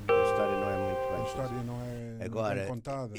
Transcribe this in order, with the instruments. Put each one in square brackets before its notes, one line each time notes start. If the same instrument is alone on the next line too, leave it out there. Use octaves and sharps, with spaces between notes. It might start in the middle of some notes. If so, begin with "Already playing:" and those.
[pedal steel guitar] G4 [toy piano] A#4 [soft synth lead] C5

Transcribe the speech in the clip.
a história não é muito bem A história não é, Agora, não é contada.